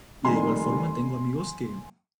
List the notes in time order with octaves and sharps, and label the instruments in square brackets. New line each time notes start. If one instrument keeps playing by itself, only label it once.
[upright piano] F1 F2 D#3 G3 G#5 C6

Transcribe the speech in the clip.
Y de igual forma tengo amigos que,